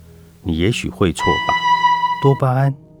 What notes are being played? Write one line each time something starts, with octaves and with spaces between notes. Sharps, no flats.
B5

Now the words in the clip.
你也许会错把多巴胺